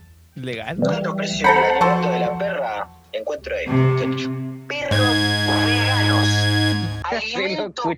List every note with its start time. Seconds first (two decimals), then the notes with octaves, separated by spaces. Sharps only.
0.82 E3 G3
1.44 A4 C5 F#5 A#5 B5
1.81 F3 F#4 A4 C5
3.66 C3
4.91 G#2 G#6